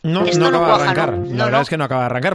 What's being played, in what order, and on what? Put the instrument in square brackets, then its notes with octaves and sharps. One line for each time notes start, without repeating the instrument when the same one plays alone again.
[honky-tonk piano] F3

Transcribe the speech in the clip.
No, Esto no no acaba cuaja, de arrancar. ¿no? La verdad es que no acaba de arrancar.